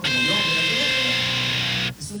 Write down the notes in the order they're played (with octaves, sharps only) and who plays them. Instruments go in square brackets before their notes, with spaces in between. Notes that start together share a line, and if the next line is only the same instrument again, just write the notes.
[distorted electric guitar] B1 C5